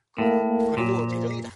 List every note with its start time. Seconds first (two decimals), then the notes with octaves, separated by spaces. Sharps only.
0.18 A2 A#3
0.48 A#3
0.77 A#2 F#3
1.05 F3